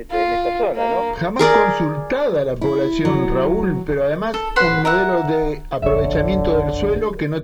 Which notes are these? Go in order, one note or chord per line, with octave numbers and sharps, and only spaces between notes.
F4
A#3
G#4 A#4 D5
E4
F#3
A4
B4 C5 F#5 C6
A#4 E5 F#5
F1 A#1 F#2 D3 C#5 E5